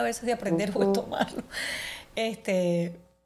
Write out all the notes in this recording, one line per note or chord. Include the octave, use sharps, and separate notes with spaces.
E3
G3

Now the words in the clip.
a veces de aprender o de tomarlo. Este,